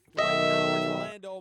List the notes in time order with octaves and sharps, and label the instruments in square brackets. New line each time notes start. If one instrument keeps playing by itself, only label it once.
[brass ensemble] B1 D#3 [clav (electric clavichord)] D#5 [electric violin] E5